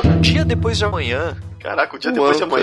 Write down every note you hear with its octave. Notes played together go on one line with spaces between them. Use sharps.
E2 G2 D#3 E3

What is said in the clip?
O dia depois de amanhã. Caraca, o dia O depois de âncora.